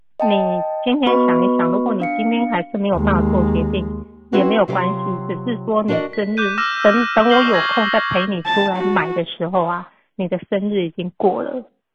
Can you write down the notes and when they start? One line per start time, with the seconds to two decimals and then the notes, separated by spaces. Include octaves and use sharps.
0.20 D#5 G5 A5
1.06 B3 F#4 B4 D#5 B5 C#6
2.00 D4 F5 C#7
2.94 D#2 G#3
4.32 C4 C#4 E4 F#4 B4 C5
4.68 C3 F#3 F4 G4 C5
5.88 D4 F#4 A#4 C5 D5 D#5
6.13 B6
6.37 D6 F#6 G6 D#7
6.58 D6 E6 F6 A#6 E7
7.02 F6 F#6
7.30 C#6 F6 G6 C7 F#7 G7
7.53 G#6 A#6 F#7
8.46 A5
8.76 F#4